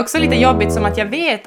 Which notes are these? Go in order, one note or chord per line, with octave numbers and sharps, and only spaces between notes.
E2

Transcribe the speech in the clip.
också lite jobbigt som att jag vet